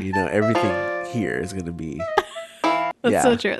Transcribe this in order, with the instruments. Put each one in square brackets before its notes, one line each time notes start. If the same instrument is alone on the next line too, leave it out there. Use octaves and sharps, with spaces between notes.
[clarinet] A5
E5
[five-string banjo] F3 F4
[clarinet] C#5
D5
E5
D#5
E5
[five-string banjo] E3 E4 [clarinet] F5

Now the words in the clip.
you know everything here is gonna be. that's Yeah, so true.